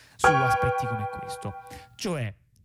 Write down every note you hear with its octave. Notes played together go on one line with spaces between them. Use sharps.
B4 G5 C#6 F6 G#6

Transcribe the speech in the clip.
su aspetti come questo. Cioè,